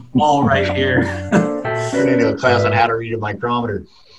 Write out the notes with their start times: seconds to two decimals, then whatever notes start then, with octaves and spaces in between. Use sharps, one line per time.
0.50 F#2 D4
1.31 A#3 D4 A4 C5
1.64 A#2 F#4 A4 E5 G5 A5
1.93 C#4 D4 F#4 A#4 B4
2.48 G#2 A#4 B4 E5